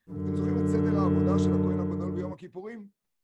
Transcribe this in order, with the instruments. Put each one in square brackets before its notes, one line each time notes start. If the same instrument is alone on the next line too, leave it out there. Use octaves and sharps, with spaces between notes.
[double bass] F#2 D3